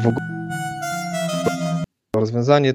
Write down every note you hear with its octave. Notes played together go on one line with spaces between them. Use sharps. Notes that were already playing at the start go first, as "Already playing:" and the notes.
Already playing: A#2 G#3 F#5
E3
E4
D3 F#5
D3
F5
F3
E3 E5
D#5
C4
F5
E3
D#5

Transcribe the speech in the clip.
w ogóle rozwiązanie,